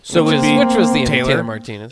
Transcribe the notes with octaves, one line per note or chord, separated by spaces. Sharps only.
A#3 C4